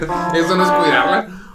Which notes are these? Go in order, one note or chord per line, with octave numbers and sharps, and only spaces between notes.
F3 E4
C#5
D4 F#4
B3
C#4 G5 E6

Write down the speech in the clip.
eso no es cuidarla.